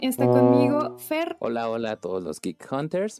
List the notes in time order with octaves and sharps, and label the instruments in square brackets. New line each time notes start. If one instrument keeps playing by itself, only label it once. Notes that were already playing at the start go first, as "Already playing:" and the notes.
[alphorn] B2